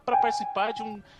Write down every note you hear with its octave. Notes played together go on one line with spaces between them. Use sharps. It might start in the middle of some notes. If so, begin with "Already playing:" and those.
G5 G#5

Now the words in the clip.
para participar de um